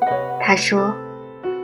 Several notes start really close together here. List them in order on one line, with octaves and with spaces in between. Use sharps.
F#5 D#5 C#5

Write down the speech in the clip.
她说